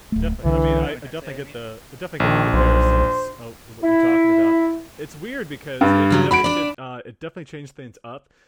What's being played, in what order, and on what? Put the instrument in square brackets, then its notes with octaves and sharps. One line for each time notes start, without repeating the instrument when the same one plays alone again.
[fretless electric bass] D1 A3
[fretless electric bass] C2 D3 [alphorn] E3
[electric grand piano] A#1 [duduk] D#3
[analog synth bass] B1 [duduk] C5
[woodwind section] E4
[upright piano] G2 G3
[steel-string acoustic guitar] C#3 F#3 C#4
[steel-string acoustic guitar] C#4 F#4 [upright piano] B5 D7
[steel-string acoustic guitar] D4 D5